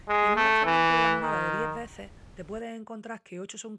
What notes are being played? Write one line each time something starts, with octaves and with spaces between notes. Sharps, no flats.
G#3
A3
E3
D#3